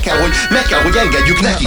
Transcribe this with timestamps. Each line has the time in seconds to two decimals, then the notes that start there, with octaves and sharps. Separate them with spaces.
0.11 A#3 F#6
0.32 F#4
0.51 C#4
0.64 F#6
0.72 C#4 E6
0.88 E6
0.94 C#4
1.03 C#6
1.13 C#4
1.18 C#6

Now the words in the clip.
kell, hogy, meg kell, hogy engedjük nekik.